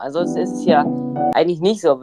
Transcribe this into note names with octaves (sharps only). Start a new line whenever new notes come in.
E3 G3 B3 D4
C#3 E3 B3
C#3 E3 B3 D5 F#5